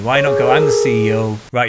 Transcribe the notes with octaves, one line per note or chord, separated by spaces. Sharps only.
C#5
G#4
A4
A#4
G#4